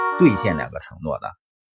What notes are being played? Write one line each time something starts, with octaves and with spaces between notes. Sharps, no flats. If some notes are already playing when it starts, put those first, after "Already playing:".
Already playing: F#4 A#4
D4
A#3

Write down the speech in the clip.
兑现两个承诺呢？